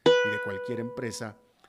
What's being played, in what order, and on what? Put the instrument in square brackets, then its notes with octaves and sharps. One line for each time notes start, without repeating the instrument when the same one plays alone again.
[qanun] B4